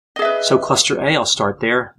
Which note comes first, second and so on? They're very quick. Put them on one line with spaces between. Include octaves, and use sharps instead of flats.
D#5 G#4 E5 B4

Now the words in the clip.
So cluster A, I'll start there.